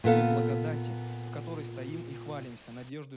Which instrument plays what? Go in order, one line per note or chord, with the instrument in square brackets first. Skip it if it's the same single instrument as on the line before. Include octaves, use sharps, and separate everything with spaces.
[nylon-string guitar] A#2 B3 A4 F5